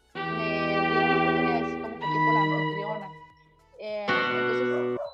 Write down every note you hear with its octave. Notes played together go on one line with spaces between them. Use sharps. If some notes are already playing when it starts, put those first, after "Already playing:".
E2 G4
D#3 B5
B2 D4 F#4